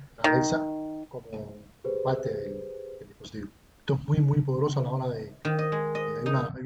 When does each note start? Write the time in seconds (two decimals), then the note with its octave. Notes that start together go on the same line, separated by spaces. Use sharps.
0.24 D#3
1.84 G4 G#4 B4 C5
5.45 D#3
5.58 D#5
5.72 G#3
5.95 D#5
6.26 D#4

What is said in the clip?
Alexa como, parte del, dispositivo. Esto es muy, muy poderoso a la hora de... hay una, hay